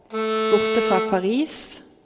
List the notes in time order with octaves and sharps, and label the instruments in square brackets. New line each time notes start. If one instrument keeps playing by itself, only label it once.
[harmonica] A3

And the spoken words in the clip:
borte fra Paris,